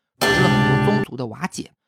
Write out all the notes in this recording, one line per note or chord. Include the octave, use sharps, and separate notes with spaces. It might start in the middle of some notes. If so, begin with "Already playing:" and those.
C#2 A2 C3 G3 D4